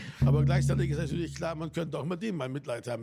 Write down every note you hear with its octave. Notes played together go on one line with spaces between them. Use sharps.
D2 C#3 A#3